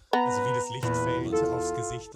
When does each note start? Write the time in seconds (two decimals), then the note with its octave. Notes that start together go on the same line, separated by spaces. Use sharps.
0.13 B3 B4 A#5
0.83 E2 A#2 B4
1.32 F4 A4